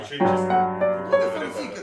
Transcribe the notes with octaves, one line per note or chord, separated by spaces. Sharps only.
G2 F#3 G5
F#5
D5
C#5